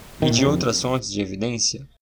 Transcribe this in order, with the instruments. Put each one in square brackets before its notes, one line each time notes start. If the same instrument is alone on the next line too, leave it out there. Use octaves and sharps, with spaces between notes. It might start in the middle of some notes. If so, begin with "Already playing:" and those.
[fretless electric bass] D#3
A#2
C3
F2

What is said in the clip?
e de outras fontes de evidência,